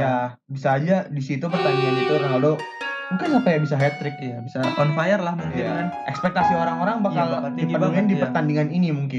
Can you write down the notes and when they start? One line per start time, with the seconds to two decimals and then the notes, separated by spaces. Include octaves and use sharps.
1.50 F#4 G4
2.59 A#5
2.81 C#4
3.25 F5
3.80 F#5
4.63 E4
5.39 E2
5.53 F#4
5.66 D4
5.78 F5
5.92 G#5
6.14 D#6
6.41 B3 G#5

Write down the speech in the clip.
Ya, bisa aja di situ pertandingan itu Ronaldo mungkin sampai bisa hat trick. Iya, bisa on fire lah mungkin Iya. kan. Ekspektasi orang-orang bakal, Iya, bakal tinggi dipenuhin banget, di iya. pertandingan ini mungkin.